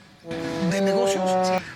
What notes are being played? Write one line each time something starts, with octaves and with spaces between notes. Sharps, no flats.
E3
G3
F#3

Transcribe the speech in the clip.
de negocios.